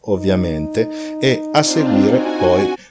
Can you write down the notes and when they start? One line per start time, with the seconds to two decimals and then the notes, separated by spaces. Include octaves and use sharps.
0.17 D#4
1.61 C4 D4 F4
2.10 F#4 G#5